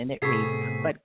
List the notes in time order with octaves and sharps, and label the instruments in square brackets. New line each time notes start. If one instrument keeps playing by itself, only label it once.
[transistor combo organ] A2 C3 [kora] B3 G#4 A4 [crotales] C#6 B6 C7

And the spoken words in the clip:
and it reads, But